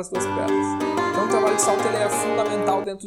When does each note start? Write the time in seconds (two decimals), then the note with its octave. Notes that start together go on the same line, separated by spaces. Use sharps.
0.15 G2 D4
0.48 G2
0.80 G2 D#4
0.97 F4
1.13 G2 F4
1.30 G4
1.47 G#3 G#4
1.63 G4
1.79 A#2 F4
1.95 D#4
2.12 G#3 D4
2.46 A#2